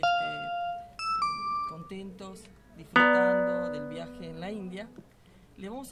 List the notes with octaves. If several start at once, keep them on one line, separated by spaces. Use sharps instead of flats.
F5
E6
D6
B3 D5 A#5